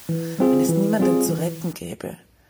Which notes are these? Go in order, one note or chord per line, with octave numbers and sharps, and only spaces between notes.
E3
G3 C4 F4 G#4
E3
G3 C4 F4 G#4
E3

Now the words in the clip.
Wenn es niemanden zu retten gäbe,